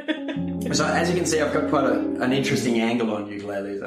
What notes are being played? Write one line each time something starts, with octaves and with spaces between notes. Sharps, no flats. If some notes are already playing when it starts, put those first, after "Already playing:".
C#4
F2
G#3
D#3
F2
F2
C#4
C#4
D#4
D#4
D#4
G#3
A#2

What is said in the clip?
So as you can see, I've got quite a, an interesting angle on ukuleles.